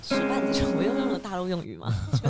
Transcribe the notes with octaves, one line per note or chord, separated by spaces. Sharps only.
G#3 C4 C#4